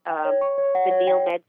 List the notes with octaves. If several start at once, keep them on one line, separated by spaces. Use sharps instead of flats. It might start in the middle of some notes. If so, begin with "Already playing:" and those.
G5
C#5
C#6
C#5
F#5
C#5
G5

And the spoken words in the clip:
um, the Neilmed